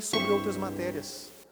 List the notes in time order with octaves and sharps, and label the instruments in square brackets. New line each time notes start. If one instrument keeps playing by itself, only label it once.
[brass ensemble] C2 G2 [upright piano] C4 E4 G4 [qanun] C#6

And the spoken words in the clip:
sobre outras matérias,